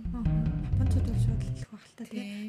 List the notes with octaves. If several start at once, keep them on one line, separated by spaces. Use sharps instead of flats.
F3
D#3
D3
C3
G2
F2
G2
A#2
C3